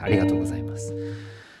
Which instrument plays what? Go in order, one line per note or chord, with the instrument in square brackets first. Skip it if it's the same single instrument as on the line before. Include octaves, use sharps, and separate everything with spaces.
[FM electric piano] G#2 D4 A#4